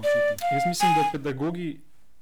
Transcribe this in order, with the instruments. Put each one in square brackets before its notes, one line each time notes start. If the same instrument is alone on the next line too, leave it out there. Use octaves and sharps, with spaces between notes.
[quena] D5
F5
G#5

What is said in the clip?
učitelji. Jaz mislim, da pedagogi